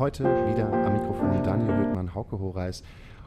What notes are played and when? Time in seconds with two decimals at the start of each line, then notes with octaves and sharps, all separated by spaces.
0.23 A#2 F3 A#3 G4 C5
0.71 A#2 F3 A#3 G4 C5
1.19 C3 A#3 D4
1.68 C3 A#3 D4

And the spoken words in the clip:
Heute wieder am Mikrofon Daniel Höthmann, Hauke Horeis.